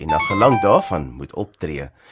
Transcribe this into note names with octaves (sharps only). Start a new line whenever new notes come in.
A5
C#6
C5
B5
G5